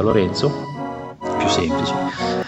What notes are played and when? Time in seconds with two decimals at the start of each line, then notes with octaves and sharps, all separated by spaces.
0.09 B5
0.25 E2 C#3 E3 G#3
0.73 B2 A#3 C#4
1.21 F#2 C#3 F#3 A#3 D#4 B5
1.45 C#6
1.69 C#3 F#3 C#4 B5
2.17 B2 F#3 A#3 C#6